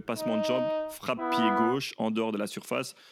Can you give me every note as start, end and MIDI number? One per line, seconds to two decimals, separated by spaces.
0.18 0.93 63
1.19 1.72 59
1.19 1.68 64